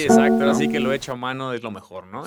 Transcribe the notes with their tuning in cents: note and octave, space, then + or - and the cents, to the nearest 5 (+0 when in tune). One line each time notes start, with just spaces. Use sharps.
A3 +45 F#4 +0 F#5 -30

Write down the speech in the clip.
Sí, exacto. ¿no? Así que lo hecho a mano es lo mejor, ¿no?